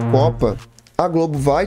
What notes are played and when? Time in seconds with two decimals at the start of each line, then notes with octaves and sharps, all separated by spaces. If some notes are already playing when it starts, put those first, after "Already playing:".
Already playing: A#2